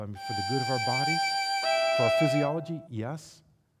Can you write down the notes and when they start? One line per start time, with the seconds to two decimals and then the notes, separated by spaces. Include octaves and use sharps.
0.21 G5 D7
1.64 E5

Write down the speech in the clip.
I mean, for the good of our bodies, for our physiology, yes,